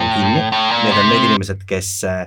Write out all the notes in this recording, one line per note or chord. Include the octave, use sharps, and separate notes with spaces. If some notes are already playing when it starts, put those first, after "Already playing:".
Already playing: A2
A2
A#2
C3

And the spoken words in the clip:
on kinni, need on need inimesed, kes,